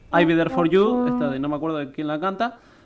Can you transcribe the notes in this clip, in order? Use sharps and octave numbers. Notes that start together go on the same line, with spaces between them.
D4
C4
B3